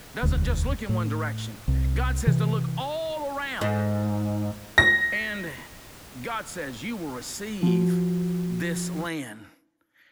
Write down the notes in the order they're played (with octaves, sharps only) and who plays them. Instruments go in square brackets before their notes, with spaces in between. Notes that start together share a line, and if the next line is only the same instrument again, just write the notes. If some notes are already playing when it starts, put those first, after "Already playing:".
[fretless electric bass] E1 D2
A2
C2
C3 E3
[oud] G#2
[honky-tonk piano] A#6
[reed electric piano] F3 F#4